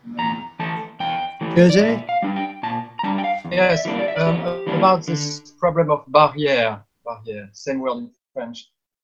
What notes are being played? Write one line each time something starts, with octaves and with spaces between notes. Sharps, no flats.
E2 A#5
E3 A3 A5
E2 G5
E3 A3
D5
A#2 E5
F5
G3 D4
G5
A#2 A5
A#5
G3 D4 A5
G5
F5
E2
D5
E5
E3 G3 A#3 D4
D5
E5
D5
E2 G4
E3 G3 A#3 D4
D3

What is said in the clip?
Jose? Yes, um, about this problem of barrier, barrier, same word in French.